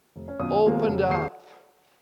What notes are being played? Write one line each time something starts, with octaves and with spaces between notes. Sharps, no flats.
F1
C#4
G#1 F#2 B2 C#4 F4 D#6
D#2 B2 F3 G#3 A#3 C4
F1 C#3 F#3
E1 D#2 G#4 C#6 G6 C7